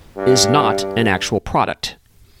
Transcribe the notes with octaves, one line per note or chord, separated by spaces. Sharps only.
G2
G2